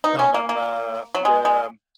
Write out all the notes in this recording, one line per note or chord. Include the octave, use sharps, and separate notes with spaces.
D#4
C#4
A#3
A#3
F#3
G#3
G#3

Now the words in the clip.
ja. Men eh, det,